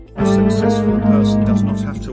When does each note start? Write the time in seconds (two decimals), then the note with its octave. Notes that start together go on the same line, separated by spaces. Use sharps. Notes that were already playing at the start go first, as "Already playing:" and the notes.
0.18 G#2 G3 A3
0.59 G#3 A#3
1.00 G#2 G#3 A#3
1.40 G3 A3